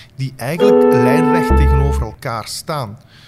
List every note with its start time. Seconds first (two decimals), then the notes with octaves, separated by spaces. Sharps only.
0.60 B3 G#4 A4 B4
1.50 C#2